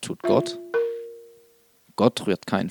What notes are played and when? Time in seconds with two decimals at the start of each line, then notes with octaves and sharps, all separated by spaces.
0.24 F4 E5
0.74 A#4